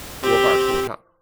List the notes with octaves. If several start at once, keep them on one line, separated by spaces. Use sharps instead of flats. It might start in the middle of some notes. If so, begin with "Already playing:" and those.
C4 G4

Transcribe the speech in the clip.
锅盖冲上，